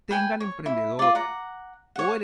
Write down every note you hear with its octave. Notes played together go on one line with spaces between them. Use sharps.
B4 G5 G#5
C#5
E4
F4 D5
F#5 A#5
C#5 F#5